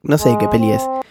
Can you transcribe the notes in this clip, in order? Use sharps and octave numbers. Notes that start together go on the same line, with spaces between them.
G#3
C4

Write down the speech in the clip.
No sé qué peli es.